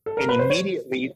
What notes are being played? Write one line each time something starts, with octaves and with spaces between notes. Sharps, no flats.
A4
A#4
B4
C5
C#5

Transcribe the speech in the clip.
And immediately